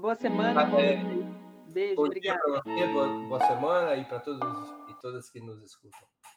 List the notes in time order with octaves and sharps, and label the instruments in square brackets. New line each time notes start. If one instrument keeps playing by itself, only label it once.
[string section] F#3 G#3 A3 B3 D#4 G#4
[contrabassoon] A2 [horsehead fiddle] A4 A#5
[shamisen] F#5 G#5
D4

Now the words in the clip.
Boa semana. Boa Beijo, Bom obrigada. Você, boa, boa semana e para todos e todas que nos escutam.